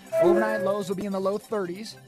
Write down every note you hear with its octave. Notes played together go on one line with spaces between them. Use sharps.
E5
F4
C#5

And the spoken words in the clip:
Overnight lows will be in the low 30s.